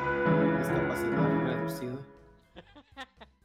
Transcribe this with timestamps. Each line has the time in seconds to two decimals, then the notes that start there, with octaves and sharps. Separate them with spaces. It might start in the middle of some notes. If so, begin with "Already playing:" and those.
Already playing: C#2 B4
0.25 C#3 E3
0.69 C#2
1.12 C#3 E3